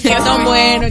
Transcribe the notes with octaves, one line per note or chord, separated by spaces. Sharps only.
A#3
G#3
D#4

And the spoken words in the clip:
que son buenos.